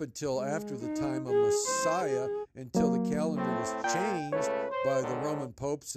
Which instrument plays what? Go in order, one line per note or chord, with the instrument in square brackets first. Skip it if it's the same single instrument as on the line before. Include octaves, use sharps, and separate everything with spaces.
[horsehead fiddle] G#3
D#4
G#4
C5
G#4
[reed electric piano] F#3 A#3
[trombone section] A2 A3 C4
[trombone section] A#2 [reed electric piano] G5
[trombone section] C#2 A3 B4 [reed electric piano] C#5
[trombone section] C5
G#2 D3 D#3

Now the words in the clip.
until after the time of Messiah, until the calendar was changed by the Roman popes